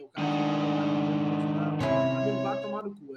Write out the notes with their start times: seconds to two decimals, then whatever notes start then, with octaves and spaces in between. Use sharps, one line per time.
0.18 D#3 G#3 D4 D#4 F#5
1.80 C3 C#4 E4 C#5